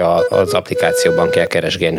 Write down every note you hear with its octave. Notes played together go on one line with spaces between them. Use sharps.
B4
B4
G#4
B4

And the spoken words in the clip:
a, az applikációban kell keresgélni,